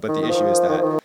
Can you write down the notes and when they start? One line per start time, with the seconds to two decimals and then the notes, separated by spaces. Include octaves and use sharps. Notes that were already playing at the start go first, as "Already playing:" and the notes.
0.08 D#3
0.22 D#3
0.29 F3
0.69 D#3
0.76 F3
0.83 D#3